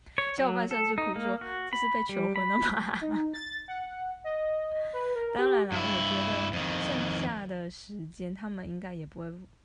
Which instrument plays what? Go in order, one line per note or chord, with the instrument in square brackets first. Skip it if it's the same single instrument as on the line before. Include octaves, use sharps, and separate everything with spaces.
[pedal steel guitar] C#5
F#3
A4
D#4
A#3
F#4
B5
G3
B5
[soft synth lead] D#4
A6
F#5
D#5
B4
A#4
G4
[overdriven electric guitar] G2 E4
F2 D#3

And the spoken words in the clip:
小伙伴甚至哭说：“这是被求婚了吗？”当然了，我觉得剩下的时间，他们应该也不会